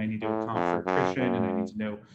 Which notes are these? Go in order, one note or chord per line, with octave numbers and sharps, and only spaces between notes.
A2
F2
F#2
F#2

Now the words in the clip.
I need to account for attrition, and I need to know,